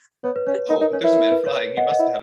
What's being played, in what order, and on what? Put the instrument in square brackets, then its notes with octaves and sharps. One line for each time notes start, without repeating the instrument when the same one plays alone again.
[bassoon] B3 [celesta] C#5
[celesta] B4
[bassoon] C#4 [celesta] C#5
[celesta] B4
[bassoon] D#4 [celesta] A#4
[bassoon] D#4 [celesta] A#4
[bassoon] C#4 [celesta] C#5
[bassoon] E4 [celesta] B4
[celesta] A#4
B4
C#5
D#5 F#5
D#5 F#5
[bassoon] E4